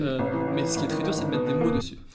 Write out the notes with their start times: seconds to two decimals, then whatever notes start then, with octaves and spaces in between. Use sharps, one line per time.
0.19 A1
0.33 E3
0.47 E3
0.62 E3
0.76 G#1
0.90 D#3
1.04 D#3
1.18 G#1
1.32 B2
1.46 B2
1.61 A#3